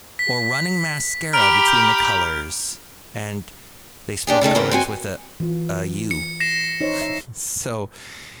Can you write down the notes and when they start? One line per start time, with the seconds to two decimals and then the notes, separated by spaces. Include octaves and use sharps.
0.19 B6
1.33 G4 A#5 B5 F6 D7
1.68 G6
4.27 D4 G4 G#4
4.41 C#3 G3 A3 D#4
4.55 E2 C#3 C4 A#4 B4
4.71 C4 F#4 G#5
5.40 E3 F4
6.11 C#7
6.40 A#6 C7 E7
6.81 D#4 C5 C#5
7.01 E5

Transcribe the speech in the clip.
or running mascara between the colors. And they spell colors with a, a U. so,